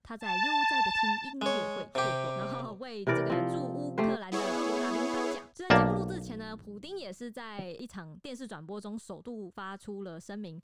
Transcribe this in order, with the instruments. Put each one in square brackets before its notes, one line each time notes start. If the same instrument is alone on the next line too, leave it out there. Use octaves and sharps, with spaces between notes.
[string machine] A5
[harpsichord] G#3 C#5
C3 G4
[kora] C3 E3 A#4 D5
F3 C4
A3 G4 C5
[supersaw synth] B3 E4 G#4 C#5
[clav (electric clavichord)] B1 A#3 D5 A5